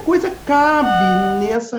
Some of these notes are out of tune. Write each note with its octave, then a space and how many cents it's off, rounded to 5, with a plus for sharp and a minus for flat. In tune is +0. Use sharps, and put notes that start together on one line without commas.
D#5 -40 F#5 +0